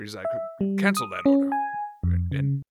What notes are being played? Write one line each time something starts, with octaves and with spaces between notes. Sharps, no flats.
E5
G3
D#6
C#4
G#5
F2
C#3